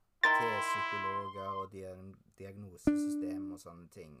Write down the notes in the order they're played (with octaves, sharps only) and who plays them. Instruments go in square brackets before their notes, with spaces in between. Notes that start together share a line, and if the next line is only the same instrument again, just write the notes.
[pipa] D#3 A#4 G5 [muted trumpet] E4 [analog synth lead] C6 [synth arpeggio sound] A6
[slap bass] D4